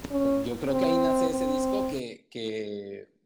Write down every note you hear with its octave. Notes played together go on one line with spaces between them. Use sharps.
C#4
C4
C4